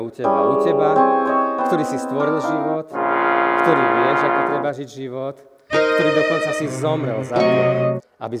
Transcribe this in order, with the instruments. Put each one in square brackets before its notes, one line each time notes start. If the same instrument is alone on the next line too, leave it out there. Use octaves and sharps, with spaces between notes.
[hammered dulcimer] E3 G3 C#4 G#4
C4 G#5 C#6
C5 C#5 D#5
B3 C4 C5
A#4 D5 A5
D#4 E4 F5 A#5
[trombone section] A#1 C#3 F4
[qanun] D#4 A#4 C5 [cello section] D#5
[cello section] C3
[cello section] C3 A3 [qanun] F#3 C#6 [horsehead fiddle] D#5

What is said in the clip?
u Teba. U Teba, ktorý si stvoril život, ktorý vieš, ako treba žiť život, ktorý dokonca si zomrel za to, aby